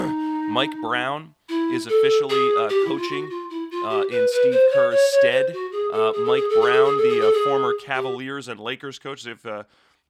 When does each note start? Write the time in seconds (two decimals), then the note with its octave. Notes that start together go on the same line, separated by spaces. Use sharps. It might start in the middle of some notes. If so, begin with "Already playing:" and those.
Already playing: D#4
1.49 E4
1.89 A4
2.30 G#4
2.69 G4
2.85 E4
2.98 F4
3.10 F#4
3.30 F4
3.50 E4
3.71 F4
3.90 G4
4.11 B4
4.31 B4
4.52 C5
4.71 C#5
4.91 C#5
5.12 C#5
5.31 C5
5.53 F#4
5.72 G#4
5.93 A4
6.13 G#4
6.25 A4
6.36 G#4
6.49 A4
6.61 G#4
6.72 A4
6.85 G#4
6.98 A4
7.09 G#4
7.21 A4
7.34 G#4
7.95 G4